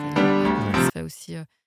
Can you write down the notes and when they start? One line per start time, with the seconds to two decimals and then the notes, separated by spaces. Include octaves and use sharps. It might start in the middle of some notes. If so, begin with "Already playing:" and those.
Already playing: D3
0.16 G3 B3 D4
0.45 D2
0.74 C3 F3 C4